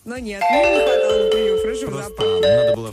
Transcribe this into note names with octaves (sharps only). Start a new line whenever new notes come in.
F5 A5
D5 G5
G4
A4
C5
A4
A4
A4
D5